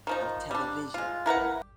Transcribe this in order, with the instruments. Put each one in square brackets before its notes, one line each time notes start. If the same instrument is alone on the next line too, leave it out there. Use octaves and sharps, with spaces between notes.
[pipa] D#3 F3 D#4
G3 D4
G#3 F4
E4 A#4 B4 F#5